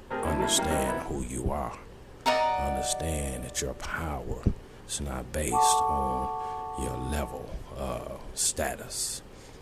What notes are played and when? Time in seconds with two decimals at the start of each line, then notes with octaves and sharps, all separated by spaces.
0.10 A3 C4 G4 G#4 A#4
0.25 B2 D3 E4
0.38 F#3 A3 A#3 E4
0.55 C#3 G3 A#3
0.71 E3 G3 C4 D#4 A#4
0.86 B3 E4
2.26 D5 D#5 F#5 A#5
5.50 A4 F#5 A5 C#6 D6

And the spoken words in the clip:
understand who you are, understand that your power is not based on your level of status,